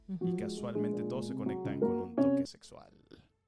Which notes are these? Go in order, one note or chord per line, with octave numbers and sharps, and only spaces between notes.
F3 F#4
G#3
G#3
A#1 G#3 G#4
A#2
G#3
C3
F#3
C#2
F#3 A#3 A#4
A#3
C3 C#4 C#5